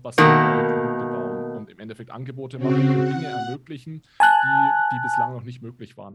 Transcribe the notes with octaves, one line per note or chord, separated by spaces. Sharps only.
B2 D#3 A3 A#3
C#3 C4 F#4
F#5
G#5 A5 F#6